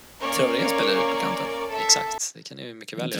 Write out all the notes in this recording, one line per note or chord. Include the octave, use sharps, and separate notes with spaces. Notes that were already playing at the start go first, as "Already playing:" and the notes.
A#3 C#4 A#4 C#5 D5
A4 E5